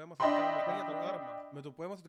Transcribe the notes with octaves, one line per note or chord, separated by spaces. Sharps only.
D4 D#5 E5 G5 B5 C6